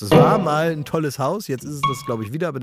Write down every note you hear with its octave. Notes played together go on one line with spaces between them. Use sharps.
D#3 G3 B3
C#6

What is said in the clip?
Es war mal ein tolles Haus, jetzt ist es das, glaube ich, wieder, aber in